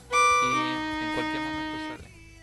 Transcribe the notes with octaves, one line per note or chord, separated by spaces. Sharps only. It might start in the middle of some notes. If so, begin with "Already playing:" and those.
B4 D6
D#4